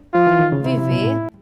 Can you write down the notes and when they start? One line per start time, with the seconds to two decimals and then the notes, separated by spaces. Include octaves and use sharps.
0.14 F3 F4
0.27 E3
0.39 D#3
0.52 C#3
0.65 C3 E4
0.78 C3
0.91 B2
1.04 A2